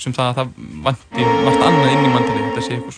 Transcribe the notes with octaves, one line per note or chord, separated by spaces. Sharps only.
A#3 C4 C#4 A4 A#4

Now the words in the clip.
sem það að það vanti margt annað inn í manntalið, þetta sé eitthvað